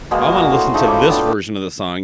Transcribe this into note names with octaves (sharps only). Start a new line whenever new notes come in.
B2 G#3 A#3 B3
F#4
A2 C6
C#3 A3 D#4 C5
F4 B5 D6
B3 D4 G5 A5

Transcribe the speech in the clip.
I want to listen to this version of the song.